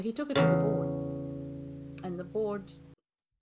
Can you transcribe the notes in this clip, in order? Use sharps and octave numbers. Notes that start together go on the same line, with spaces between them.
E2 C#3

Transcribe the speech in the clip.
he took it to the board. And the board,